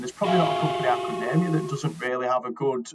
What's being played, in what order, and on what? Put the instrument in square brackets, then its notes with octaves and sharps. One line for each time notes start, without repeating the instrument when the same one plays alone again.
[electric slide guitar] F4 F#4 E5 [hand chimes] G#4 F5 G#5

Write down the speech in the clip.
There's probably not a company I could name you that doesn't really have a good